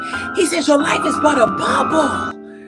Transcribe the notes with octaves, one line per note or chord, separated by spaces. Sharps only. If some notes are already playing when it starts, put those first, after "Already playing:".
Already playing: E6 F#6
F6 G6
G2 E3 E6 F#6
D#6 F6
D6 E6
E6
F6
D6 E6
D6
C#6 D#6
D6 E6
E6 F#6
E6 F#6
E6 F#6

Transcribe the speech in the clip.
He says, Your life is but a bubble